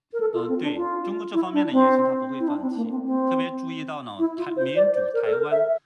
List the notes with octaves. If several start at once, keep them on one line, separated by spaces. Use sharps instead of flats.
A#4
A4
F4
C4
D4
F4
E4
D4
C4
E4
D4
C4
A#3
C4
C4
E4
F4
C5
D5
C5
A#4
A4
A#4
E5